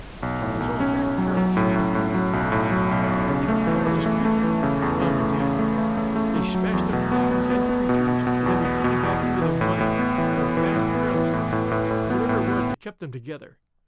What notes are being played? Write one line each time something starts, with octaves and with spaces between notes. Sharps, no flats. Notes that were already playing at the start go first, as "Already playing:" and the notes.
B1
A2
B1
C#4
C#4
F#3
F#3
A2
A2
A2
F#3
B1
A2
F#3
B1
B1
C#3
A3
E3
E3
A3
A3
E3
C#3
E2
C#3
A3
C#3
A3
A3
A3
A3
F#3
F#3
E2
B2
B3
B3
B3
B3
B2
B2
B2
E2
B3
B2
E2
B2
E3
A2
A2
B3
E3
B3
E3
A2
B3
E3
A2
A2
A2
A2
B3
A2
B3